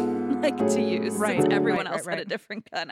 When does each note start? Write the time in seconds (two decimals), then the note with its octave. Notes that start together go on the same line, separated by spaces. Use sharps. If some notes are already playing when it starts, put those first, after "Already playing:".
Already playing: G#2 G#3 B3 F4 A4
0.59 A2 F#3 A3 C#4 G#4
1.36 D3 F#3 A3 D4 G#4